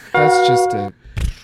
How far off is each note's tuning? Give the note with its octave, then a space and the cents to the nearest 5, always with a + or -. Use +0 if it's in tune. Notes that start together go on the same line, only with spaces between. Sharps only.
F#4 +0 B4 -35 F5 +30